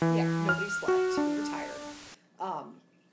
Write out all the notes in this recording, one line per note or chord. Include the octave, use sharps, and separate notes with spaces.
E3
F6
F#4
D4